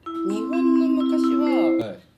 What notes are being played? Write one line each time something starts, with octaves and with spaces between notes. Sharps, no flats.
E4
C4
C4
C4
E4
E4
C5